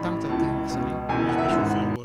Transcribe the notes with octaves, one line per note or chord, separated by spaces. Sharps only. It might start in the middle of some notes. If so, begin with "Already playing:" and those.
Already playing: A1 A2 E3 B5
C#2 C#3 E3 A5
C#2 B2
E1 E2 C#3 E3 G#5
A5
F#5
E5
G#1 G#2 E3 F#5